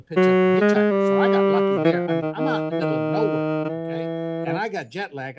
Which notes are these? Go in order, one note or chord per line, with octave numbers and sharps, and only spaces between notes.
F#3
G#3
G#3
G3
D#3
E3
F3
E3
D#3
D#3
E3
D#3
D#3
E3
E3